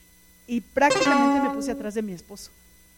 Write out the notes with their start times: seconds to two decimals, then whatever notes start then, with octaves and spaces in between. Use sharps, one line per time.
0.90 C5
0.95 G4
1.00 C5
1.05 C#4